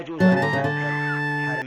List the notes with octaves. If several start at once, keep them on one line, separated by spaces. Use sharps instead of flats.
F#3 A5
C#3 A5
D3 A#5
C#3
D3 A5